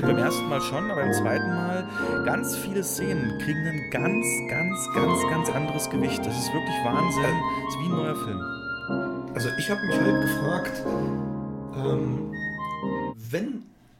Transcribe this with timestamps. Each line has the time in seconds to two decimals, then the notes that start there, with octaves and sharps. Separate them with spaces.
0.02 A#2 F3 C4 F4 F6
0.27 C#6
0.51 D#6
0.76 A#6
1.01 G#2 G3 A#3 F4 G#6
1.25 G6
1.50 F6
1.99 F2 C#3 F3 A#3 C#4
2.97 D#2 C#3 G#3 G6
3.22 G#6
3.47 A#6
3.71 C#7
3.96 C3 F3 A#3 F4 D#7
4.21 C#7
4.46 C7
4.70 D#6
4.94 F2 C3 G3 A#3 F4 C#6
5.07 C6
5.19 A#5
5.31 A#5
5.44 G5
5.92 F2 C3 G3 A#3 G5
6.05 F5
6.18 G5
6.29 G#5
6.42 A#5
6.67 G#5
6.91 C#2 C3 G3 A#3 C6
7.16 A#5
7.41 C6
7.65 C#6
7.89 A#2 G3 C#4 F4 D#6
8.14 D#6
8.39 F6
8.88 C3 G3 C#4 F4
9.37 G#6
9.87 C#2 C#3 G#3 C4 D#4
10.85 D#2 C#3 G#3 C#4 F4
11.83 D#2 D#3 G#3 D#4
12.33 A#6
12.58 C6
12.82 D#2 C#3 G3 C4 A#5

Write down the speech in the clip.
gut, beim ersten Mal schon, aber beim zweiten Mal ganz viele Szenen kriegen ein ganz, ganz, ganz, ganz anderes Gewicht. Das ist wirklich Wahnsinn. Äh, das ist wie ein neuer Film. Also ich habe mich halt gefragt, ähm, wenn,